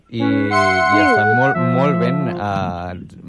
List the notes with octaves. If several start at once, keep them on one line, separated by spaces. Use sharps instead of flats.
C#4 B4
E5 F#5 C6 C#7
F3 E5